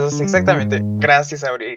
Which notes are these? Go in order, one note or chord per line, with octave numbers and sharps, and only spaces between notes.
D3
G3
F#2
D3
G#2